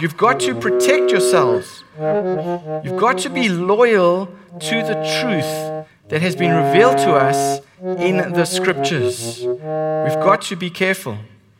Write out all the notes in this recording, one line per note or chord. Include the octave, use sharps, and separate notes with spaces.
C#3
B2
A#2
B2
D#3
G#3
F#3
D#3
F3
D#3
F#3
F#3
F3
F3
D#3
G#2
A#2
B2
C#3
F#3
F3
D#3
F#3
F3
F#3
D#3
C#3
B2
A#2
B2
D#3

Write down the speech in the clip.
You've got to protect yourselves. You've got to be loyal to the truth that has been revealed to us in the scriptures. We've got to be careful.